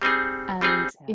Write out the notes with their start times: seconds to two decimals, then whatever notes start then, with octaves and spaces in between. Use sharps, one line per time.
0.02 G3 C4 D#4 G#4
0.61 G3 C4 D#4 G#4